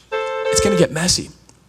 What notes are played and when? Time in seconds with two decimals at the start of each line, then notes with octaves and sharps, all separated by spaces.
0.12 A4 C5
0.44 A4 C5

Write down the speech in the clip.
it's going to get messy.